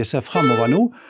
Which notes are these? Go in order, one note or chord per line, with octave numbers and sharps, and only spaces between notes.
A4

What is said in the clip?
vi ser fremover nå,